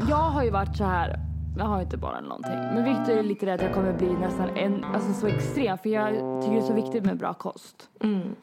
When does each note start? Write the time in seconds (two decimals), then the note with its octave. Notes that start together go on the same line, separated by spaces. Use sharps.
0.05 D#2 G#2 C#3
2.43 B2 E5 G5
2.87 A#3 D4
3.59 A1 D2 B2 A#3 B3 D#5
3.99 F#3 G#3 C4
4.83 D3 G3 A#3 B3
5.25 G#1 B2 D3 C#5
5.92 C3